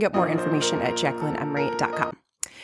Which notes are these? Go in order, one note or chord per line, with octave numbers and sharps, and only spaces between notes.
A#1 A#2 F3 A#3 D#5
C5
A#4
A#4
A4
A#4
D#5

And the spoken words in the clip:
get more information at jacquelynemery.com.